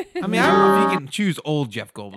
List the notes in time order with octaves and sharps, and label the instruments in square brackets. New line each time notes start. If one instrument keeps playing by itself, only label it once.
[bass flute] F3
F#3
[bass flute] G3 [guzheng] C#4 D#4